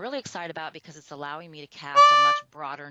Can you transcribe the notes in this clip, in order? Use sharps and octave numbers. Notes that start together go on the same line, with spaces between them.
D5